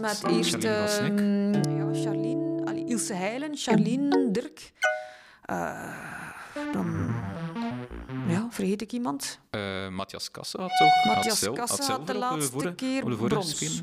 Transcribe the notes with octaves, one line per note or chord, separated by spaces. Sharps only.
F3 F#3 A#3 B3 E4 F4
D3 E4
E3 G3 A3
F#4 A#4
D#5 F#5 F#6 C7
D4
A2
G2
A#2
G2
E3
A#3
B2
A#1
C3
A#2
F#5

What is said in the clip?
met eerst... Charlene uh, ja, Charlene, Ilse Heilen, Charlene, Dirk. Uh, dan... Ja, vergeet ik iemand? Uh, Matthias Kassen had toch... Matthias had Kassen had, had de laatste voor, keer de brons.